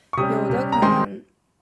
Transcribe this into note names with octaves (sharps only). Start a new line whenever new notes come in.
C#6
C3 G3 C#4 D#6
C3 G3 C#4
A#5
D#3 G#3 C4 D#4 C6